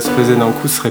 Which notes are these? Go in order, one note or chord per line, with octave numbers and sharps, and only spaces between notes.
D3 B3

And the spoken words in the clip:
se faisait d'un coup, ce serait